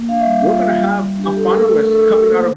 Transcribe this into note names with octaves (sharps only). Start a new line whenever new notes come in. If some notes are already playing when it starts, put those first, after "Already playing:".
Already playing: A#3
D4 F5
E5
G3
F4
G3
G3
G3
D4
G4
D4 A4
A#4
A3 A4
A3 A4
D4 A4
A3 A#4
A#3 C5